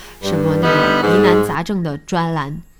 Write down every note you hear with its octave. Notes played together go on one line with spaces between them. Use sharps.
G2
D3 G3 B3 D#4
G#2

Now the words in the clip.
什么那种疑难杂症的专栏。